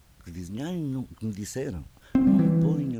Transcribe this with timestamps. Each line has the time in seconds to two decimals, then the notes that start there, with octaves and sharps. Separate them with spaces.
2.15 C4
2.27 G3
2.39 E3